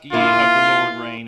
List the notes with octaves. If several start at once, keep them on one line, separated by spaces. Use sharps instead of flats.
A#2 E4 F4